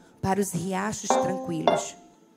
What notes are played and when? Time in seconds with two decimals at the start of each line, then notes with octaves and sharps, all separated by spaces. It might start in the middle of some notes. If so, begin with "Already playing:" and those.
1.10 C4
1.67 F5